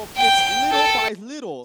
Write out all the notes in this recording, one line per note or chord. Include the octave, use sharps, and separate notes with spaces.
G5
A4